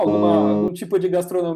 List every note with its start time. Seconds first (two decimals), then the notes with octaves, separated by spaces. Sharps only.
0.06 G#2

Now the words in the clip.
Alguma, algum tipo de gastronomia